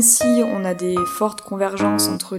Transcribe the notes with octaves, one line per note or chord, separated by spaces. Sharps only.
D#5
D#6
G#2